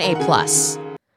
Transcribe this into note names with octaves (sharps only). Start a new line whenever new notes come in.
D#2 A#4 A#5
F#5
C#3 G#4 G#5
D#2
C#3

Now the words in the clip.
A plus.